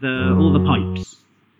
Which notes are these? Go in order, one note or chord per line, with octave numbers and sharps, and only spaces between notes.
F#2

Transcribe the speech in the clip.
the all the pipes,